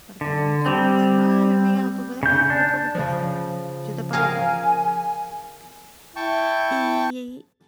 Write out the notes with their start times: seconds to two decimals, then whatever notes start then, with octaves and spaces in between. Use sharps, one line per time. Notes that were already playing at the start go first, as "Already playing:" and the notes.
0.21 D3
0.66 G3 C4
2.23 C#3 G6
2.50 D4
2.95 C#3 F3
4.13 G#4 A#4 F5 G#5
6.16 E4 G5 A5 C#6